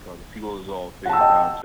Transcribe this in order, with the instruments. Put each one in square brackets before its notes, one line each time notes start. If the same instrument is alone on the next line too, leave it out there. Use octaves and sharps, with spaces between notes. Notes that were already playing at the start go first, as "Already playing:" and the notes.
[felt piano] F#5
A5
E6
G5
D#5